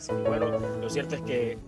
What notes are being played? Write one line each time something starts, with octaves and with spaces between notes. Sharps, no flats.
A2 B4
A2 C#5
A2 D5
C#5
A2
B4
A2
E3
E3
A2
A2